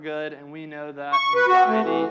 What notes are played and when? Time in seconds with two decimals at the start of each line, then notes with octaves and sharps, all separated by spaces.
1.13 C#6
1.35 B4
1.47 F#4
1.68 A3
1.83 E3